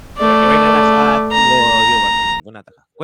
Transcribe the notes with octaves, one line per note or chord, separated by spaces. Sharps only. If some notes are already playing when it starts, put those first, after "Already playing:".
A3 D5
A#5